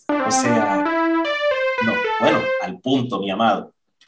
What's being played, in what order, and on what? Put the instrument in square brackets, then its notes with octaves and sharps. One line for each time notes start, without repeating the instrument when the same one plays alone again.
[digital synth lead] D4
C4
D4
E4
D5
C5
B4
A4
C5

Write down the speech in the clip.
o sea, no, bueno, al punto, mi amado